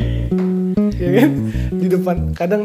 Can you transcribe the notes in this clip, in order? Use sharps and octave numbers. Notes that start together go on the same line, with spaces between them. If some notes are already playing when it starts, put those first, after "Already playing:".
A#1
F#3
G#3
A#1
C#3
A2
B1
F#3
D#2